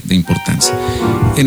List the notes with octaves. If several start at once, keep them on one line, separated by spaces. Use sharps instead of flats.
G5 A#5
B3 F#4 G#4 A#4 C#5
E3 G3 A#3 D4 F4 F#4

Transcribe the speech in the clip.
de importancia. En